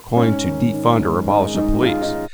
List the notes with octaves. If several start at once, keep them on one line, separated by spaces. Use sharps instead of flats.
G#2 C#4
D#3
D#3
G#2
G#3 D#4
G#2 D#4
G#3 F4
D#4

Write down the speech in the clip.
calling to defund or abolish the police.